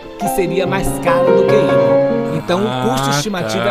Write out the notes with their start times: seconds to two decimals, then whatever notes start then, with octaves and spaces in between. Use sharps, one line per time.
0.21 F5
0.25 C4 G5
0.46 G3
0.66 C#3
0.86 C#3
1.07 C4 C5
1.27 G3 A#4
1.48 C#3 C#5
1.68 C#3 C#5
1.89 C#4 C#5
2.10 A#3